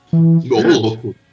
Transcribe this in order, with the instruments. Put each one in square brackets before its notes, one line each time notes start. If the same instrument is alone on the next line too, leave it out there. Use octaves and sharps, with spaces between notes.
[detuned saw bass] E3